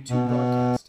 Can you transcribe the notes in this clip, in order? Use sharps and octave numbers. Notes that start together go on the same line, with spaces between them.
B2
B2